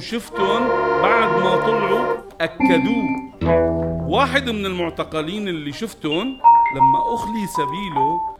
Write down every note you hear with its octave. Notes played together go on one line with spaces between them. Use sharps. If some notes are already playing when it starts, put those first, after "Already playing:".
D2 F4 A#4
C2 C4 C#4 A5 C7 D7
E2 E3
F7
A#5
C7
A#5
B5
A5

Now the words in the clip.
شفتهم بعد ما طلعوا أكدوه. واحد من المعتقلين اللي شفتهم لما أخلي سبيله